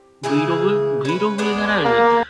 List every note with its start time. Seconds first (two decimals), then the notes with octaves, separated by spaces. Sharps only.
0.23 C#3 E3 G#4
1.05 C#4 B4
1.38 B3 D4 G#4
1.85 A#3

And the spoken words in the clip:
Vlog、Vlog ならぬ、